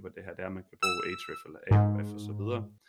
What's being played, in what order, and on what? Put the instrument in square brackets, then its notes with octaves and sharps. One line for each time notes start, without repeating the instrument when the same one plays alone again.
[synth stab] E6
G#2